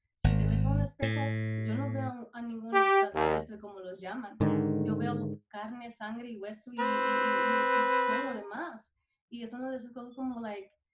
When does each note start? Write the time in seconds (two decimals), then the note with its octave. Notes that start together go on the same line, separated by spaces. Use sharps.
0.24 G#1
1.02 A2
2.73 G4
3.14 D#2
4.41 G#2 D3 D#3
6.79 C4 B4